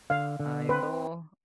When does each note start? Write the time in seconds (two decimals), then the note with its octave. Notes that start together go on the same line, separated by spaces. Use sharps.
0.10 D3 F5
0.40 D3
0.69 C4 B4